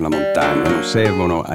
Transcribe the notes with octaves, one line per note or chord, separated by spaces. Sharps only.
G3
D3 F#3 A#3
F#3 A#3
G#4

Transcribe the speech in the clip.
la montagna, non servono a